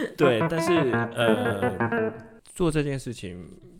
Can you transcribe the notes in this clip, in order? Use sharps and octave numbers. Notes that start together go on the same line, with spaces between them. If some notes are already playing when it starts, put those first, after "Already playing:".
F3 F4
E3 E4
E4
F4
E3 E4
A#2 A#3
A#3
A2 A3
B3
A#2 A#3
B2 B3
A#2 A#3
A#3
A2 A3